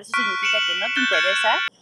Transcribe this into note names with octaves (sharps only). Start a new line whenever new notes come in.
C#6 F6 F#6 B6 D7
C#7 D7 E7 F#7
F#6 G6 A6 G7
F6 F#6 G#6 C#7 D7 E7
E7